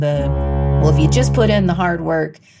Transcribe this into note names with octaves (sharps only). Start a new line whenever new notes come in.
C#2 C#3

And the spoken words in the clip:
the, well, if you just put in the hard work,